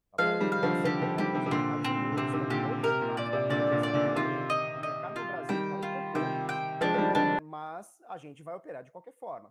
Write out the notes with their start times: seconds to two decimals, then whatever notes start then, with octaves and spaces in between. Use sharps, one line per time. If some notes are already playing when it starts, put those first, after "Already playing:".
0.18 F3 G#3 F5
0.40 D#3 G3
0.52 F5
0.63 D3 F3
0.84 D3 F3 G4
1.02 D3 F3
1.18 D#3 G3 G4
1.34 C3 D#3
1.46 C3
1.51 A#2 D3 C4
1.84 A#2 C4
2.12 D3
2.17 C3 C4
2.33 C3 D#3
2.50 A#2 D3 G4
2.83 C3 A#4
3.01 A#2
3.17 A#2 D5
3.33 C3
3.49 A#2 D3 D5
3.72 A#2 D3
3.83 D5
3.94 A#2 D3
4.06 D3
4.16 C3 D#3 F4
4.50 D#5
4.83 D#5
5.16 F4
5.49 D#3 G3 G5
5.83 F4
6.15 C3 D#3 G5
6.49 G5
6.81 F3 G#3 D4
6.94 F3
6.98 D#3 G3
7.15 D3 F3 D4